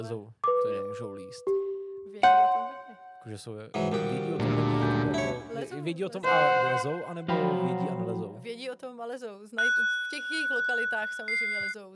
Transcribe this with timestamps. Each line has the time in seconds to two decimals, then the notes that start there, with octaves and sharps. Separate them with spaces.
0.44 B4 D6
1.47 G4
2.23 C#5 F#5 C6 G6
3.74 G#2 E3 F#3
3.92 A#1 D#2 G3 F#4 G4
4.40 D2 A#2 D3 D4
4.81 F#2 G6
5.14 E4 C#5
6.24 C5 F#5
7.28 F3 F#3 F#4 C5 F5 G5 B5
9.58 F#6
11.28 C7